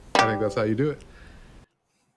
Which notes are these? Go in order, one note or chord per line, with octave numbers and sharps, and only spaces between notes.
G3 G4